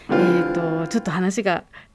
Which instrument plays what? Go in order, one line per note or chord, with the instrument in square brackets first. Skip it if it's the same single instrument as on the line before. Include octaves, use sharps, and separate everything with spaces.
[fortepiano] D3 E3 C4 F4